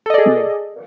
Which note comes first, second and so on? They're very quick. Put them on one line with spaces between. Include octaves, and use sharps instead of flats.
A4 D#5 D5 G#4